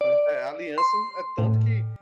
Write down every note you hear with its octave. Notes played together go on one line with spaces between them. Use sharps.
D5
C6
A2